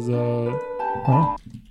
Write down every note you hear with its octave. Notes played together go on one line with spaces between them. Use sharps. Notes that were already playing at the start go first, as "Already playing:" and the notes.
Already playing: A4
D4
B4
G4 A5
A5
D4 B5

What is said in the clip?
za a?